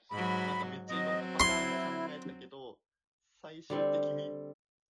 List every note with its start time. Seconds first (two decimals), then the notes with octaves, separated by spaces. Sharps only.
0.11 G#2 F#3 B5
0.89 F#3 C4 D#5
1.40 E4 C6
3.70 D3 G3 C4